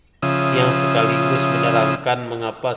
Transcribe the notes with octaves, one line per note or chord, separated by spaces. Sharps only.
C#3 F3 E5 D#6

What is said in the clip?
yang sekaligus menerangkan mengapa